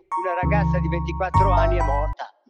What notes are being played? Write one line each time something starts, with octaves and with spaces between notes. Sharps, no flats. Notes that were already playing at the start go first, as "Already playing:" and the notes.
A#5 C#6
C#2 C#3 E3
G1 G2 D3 A#5 C#6
E5 G5
G5 B5